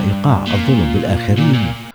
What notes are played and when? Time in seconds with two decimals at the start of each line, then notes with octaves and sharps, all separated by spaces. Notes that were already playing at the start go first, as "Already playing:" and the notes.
Already playing: G2
0.47 A#2
1.38 A#2
1.54 A#2